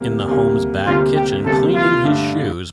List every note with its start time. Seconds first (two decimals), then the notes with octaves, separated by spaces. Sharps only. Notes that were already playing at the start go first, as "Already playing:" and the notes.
Already playing: D2 C3 G3 A#3
0.28 D2 C3 G3 A#3
0.86 D2 C3 G3 A#3 F4
1.16 G4
1.45 D2 C3 G3 A#3 A4
1.75 F4
2.04 G2 D3 A3 D4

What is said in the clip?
in the home's back kitchen cleaning his shoes